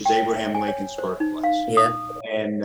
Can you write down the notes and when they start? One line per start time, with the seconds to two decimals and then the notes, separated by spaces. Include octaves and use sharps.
0.05 G5
0.55 G#5
0.68 C#5
0.98 C5
1.20 D#4
1.44 F5
1.77 D#6